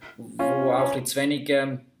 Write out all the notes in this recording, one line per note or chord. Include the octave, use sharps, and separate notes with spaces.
C#4 F4
C#4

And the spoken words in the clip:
wo auch ein zu wenig, äh,